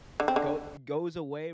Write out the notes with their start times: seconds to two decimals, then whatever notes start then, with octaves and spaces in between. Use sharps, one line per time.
0.20 D3
0.28 C4
0.36 D3